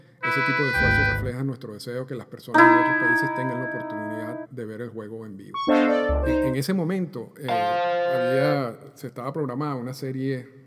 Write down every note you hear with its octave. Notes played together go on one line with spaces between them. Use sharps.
E4 B4
G#1 D2 G5
D#4 E4
C#6
B3 D4 A4 C5 D#5 F5
A4 D5
C#2
D#4 C5
C5 F5